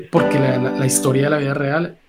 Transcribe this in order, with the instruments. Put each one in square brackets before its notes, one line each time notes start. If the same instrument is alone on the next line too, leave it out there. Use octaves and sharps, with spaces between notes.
[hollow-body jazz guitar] G3 B3 D4